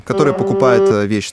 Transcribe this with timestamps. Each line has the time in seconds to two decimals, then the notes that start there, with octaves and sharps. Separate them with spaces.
0.13 G3
0.24 F#3
0.36 G3